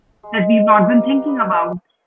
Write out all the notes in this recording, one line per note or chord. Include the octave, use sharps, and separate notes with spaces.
G#3
G4 B4 D5 D6
F5 A#5 E6
G5
D#4 B4 D5 D#5
F#5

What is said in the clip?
that we've not been thinking about